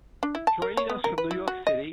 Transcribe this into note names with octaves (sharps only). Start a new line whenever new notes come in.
D4
E4
A5
A#4
C#5
B3
A#4
B4
E4
F#4
D#5